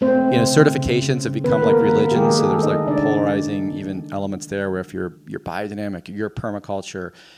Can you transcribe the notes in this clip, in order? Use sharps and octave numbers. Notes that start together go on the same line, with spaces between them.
A3 C4 C5
C#3
C#3
C#3
D#3 B3 B4
A#3 A#4
D#3 B3 B4
A#3 A#4
G4
D#3 G#3 G#4
A3 A4
D#3
D#4 D#5
C#3 D4 D5